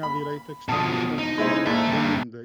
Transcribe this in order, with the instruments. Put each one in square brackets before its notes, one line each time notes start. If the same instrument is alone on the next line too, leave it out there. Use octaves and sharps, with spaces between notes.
[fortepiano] B5
[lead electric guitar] B2 F3 [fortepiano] A5 D#6
[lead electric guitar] D#4
[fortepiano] G#3 E4 C5
[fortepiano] A#1 [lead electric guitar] E5 A5
[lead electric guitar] G2